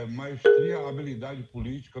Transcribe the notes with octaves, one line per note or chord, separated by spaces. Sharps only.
G#4 A#4